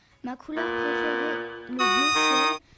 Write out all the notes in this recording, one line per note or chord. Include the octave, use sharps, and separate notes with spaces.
A#2 B3
F#4 D#6
D#3